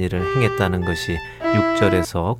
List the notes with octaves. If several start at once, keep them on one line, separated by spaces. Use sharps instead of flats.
G4
A5
E4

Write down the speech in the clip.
일을 행했다는 것이 6절에서